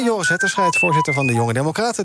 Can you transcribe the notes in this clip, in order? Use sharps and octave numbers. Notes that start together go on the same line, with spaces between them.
F#6
G6
B5
E7
B5
C7
D#7
G#5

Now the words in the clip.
En Joris Hetterscheid, voorzitter van de Jonge Democraten.